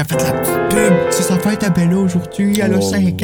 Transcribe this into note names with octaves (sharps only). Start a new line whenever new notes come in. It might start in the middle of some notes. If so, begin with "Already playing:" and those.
E2 C3 E3 C5
A4
F4
G#4
B4
C5
B4
A4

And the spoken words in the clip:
a fait la petite pub. C'est sa fête à Bella aujourd'hui. Elle a Oh, 5